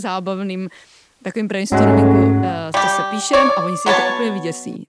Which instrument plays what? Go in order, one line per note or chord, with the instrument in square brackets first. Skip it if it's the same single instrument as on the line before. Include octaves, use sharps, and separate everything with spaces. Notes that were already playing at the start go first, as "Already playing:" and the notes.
[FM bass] G#2 [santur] F#3 G#3 F#4 [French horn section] A3 C#4
[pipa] G3 G4
C#5 D5
F#3 B3 C#5 A5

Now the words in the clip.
zábavným takovým brainstormingu uh, to se píšem a oni si je to úplně vyděsí,